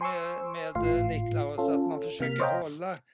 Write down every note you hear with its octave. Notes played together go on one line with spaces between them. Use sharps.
C5 G#5 C6 C#6 E6
G#1 A2 F4 C7
C#4 F4 A4
C3 A#3 F6 B6
C5 C#5 D#5 F5 G5 A#5